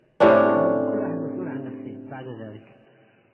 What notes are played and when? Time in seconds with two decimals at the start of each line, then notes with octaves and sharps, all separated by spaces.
0.20 A2 C3 C#4 D4